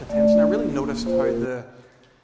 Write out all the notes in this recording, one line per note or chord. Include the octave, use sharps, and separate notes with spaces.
A3 D5
D4
A#3
A#3
F4 C5
A#4
A#3